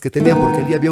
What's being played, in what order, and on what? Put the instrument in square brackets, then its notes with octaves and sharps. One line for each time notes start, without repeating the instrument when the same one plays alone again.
[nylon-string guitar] A3
B3
D#3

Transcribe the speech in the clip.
que tenían, porque allí había